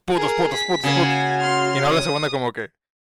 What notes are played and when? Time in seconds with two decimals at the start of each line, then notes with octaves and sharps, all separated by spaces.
0.16 G#4 A#4
0.54 B6
0.84 C#3 A#3 F#4 G#5
1.41 C6 F6
1.90 D#6